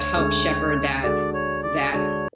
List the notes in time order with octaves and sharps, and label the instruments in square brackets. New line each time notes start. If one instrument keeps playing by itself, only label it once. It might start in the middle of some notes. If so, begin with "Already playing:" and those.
Already playing: [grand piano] D2 [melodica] C#5
[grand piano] D2 D3 G#3 C#4
[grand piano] D3 G#3 D4 F#4 A4 [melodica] D5
[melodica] C#5
D5
[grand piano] D3 G#3 D4 F#4 A4 [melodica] C#5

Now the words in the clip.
help shepherd that, that